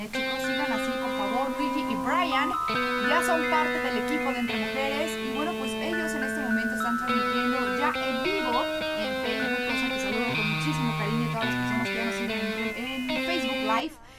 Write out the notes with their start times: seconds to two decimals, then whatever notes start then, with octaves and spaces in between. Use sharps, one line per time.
0.15 C4 G6
0.44 F#6 A6
0.73 D#6
1.02 B5
1.20 B5
1.31 C6
1.60 B5
1.89 C6
2.10 C6
2.32 D#6
2.53 E6
2.69 A3
2.75 B3 G6
3.04 F#6 A6
3.33 D#7
3.44 C7
3.54 B6
3.64 A6 C7
4.11 C7
4.21 D#7
4.30 E7
4.40 F#7
4.48 A3 E7 G7
4.78 D#7 F#7
5.07 D#7 F#7
5.35 E7 G7
5.64 E7 G7
5.81 B6
5.93 F#6 A6
6.22 G6
6.51 F#6
6.80 E6
7.09 B3 E6
7.38 F#6
7.67 G6
7.95 C4 G6
8.25 D#4
8.39 F#6
8.53 D#4
8.82 D#4 G6
9.04 C4
9.11 G6
9.25 A3
9.40 C4 F#6 A6
9.47 B3
9.69 C4
9.90 C4
10.12 B3
10.28 C3
10.34 D#3
11.42 B2 F#6 A6
11.71 A6 C7
11.85 G3
12.00 B6 D#7
12.29 A3 D#7 F#7
12.58 C7 E7
12.87 D#7 F#7
13.10 D#4
13.15 C4 C7 E7
13.44 D#7 F#7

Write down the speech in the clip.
¿eh, chicos? Sigan así, por favor, Luigi y Brian ya son parte del equipo de Entre Mujeres y bueno, pues ellos en este momento están transmitiendo ya en vivo en Facebook, cosa que saludo con muchísimo cariño a todas las personas que ya nos siguen en, en Facebook Live.